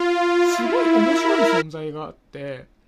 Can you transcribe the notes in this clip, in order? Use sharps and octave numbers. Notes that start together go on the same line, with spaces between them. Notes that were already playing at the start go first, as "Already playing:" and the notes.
Already playing: F4
E4
A#4